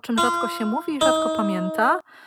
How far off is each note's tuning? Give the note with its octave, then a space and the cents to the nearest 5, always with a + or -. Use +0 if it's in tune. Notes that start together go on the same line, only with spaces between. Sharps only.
F4 -30
D#4 +30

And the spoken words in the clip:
czym rzadko się mówi i rzadko pamięta,